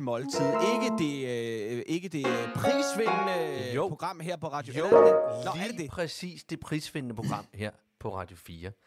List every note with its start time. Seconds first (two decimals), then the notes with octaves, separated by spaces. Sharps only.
0.21 C#4
0.33 F4 A#4 B4 E5
0.53 A3 A#4 C6 E6
2.24 A#3 B3 F4 G#4 C5
2.64 C#4 C#5 F#5
3.06 F#4 A#4 F5 F#5 G#5
4.92 A#4 C#5 D#5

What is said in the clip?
måltid. Ikke det, øh, ikke det øh, prisvindende Jo. program her på Radio. Jo, Eller er det det? Nå, lige er det det? præcis det prisvindende program her på Radio 4.